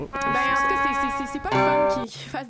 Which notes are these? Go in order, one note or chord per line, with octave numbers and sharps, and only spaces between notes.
C#4
C3 G3